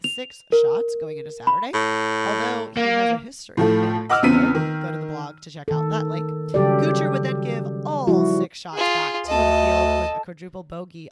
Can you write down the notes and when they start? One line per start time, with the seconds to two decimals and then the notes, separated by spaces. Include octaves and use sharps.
0.04 F7
0.52 A#4
1.47 B5
1.74 A2
2.77 A#3
3.57 A2 F3 A3
4.09 D#5 F#5 D6 E6 F6
4.23 E2 C#3 B3 C4 B6 D#7
4.55 D#3
5.68 D#3 A4
6.54 C#3 F#3 G3 G4 A4 D5
8.07 F3 G3 E4 F#4
8.74 F4 G#4
9.27 D2 A4 D#5